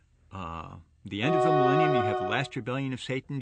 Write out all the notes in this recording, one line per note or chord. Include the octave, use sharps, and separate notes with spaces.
F#4 D#5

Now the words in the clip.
uh, the end of the millennium. You have the last rebellion of Satan.